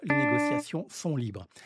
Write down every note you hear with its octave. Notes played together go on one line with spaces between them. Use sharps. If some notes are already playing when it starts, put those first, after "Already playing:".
D4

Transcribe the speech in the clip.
les négociations sont libres.